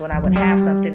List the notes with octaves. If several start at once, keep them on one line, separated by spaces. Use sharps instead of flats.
E3
F#3
G3